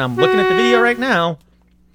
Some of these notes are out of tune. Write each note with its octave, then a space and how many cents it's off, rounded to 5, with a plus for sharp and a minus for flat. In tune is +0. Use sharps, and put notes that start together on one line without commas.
F#4 +15